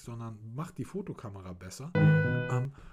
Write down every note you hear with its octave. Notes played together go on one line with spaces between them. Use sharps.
G#2 D#3 B4
B2